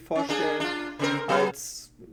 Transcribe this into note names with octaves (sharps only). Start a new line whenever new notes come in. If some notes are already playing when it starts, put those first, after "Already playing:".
C#4
A#3 D4 G#4
D4 F4
C#3 C4 A#4
F#3 B3